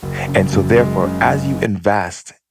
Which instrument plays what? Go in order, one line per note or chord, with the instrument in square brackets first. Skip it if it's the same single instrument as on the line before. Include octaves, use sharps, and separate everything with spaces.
[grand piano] F#1
C#3
F#2
G#3
C#3
C#3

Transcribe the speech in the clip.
And so therefore, as you invest